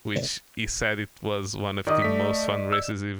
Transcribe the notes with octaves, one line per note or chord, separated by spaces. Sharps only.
D#3 D5 D#5 D#6
A3 B6
E6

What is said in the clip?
which yeah. he said it was one of the most fun races